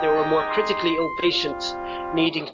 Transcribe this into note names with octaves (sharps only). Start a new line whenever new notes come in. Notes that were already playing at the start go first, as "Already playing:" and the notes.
Already playing: G#3 D#4 G4 G5
C6
G3 C4 F4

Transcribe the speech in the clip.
there were more critically ill patients needing